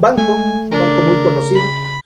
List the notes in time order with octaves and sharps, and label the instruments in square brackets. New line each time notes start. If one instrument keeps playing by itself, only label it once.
[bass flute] G#3 [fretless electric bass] A3 [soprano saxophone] G#5
[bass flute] C#3 [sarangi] D4 [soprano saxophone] A#4
[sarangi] B5